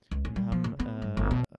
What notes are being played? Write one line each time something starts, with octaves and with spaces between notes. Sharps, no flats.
C#2
C#4
G3
F3
C#3
B3
G2
G1
B2